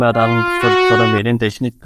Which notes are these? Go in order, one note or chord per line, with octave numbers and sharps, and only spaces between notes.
F4
F#4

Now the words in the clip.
wir dann von, von der Medientechnik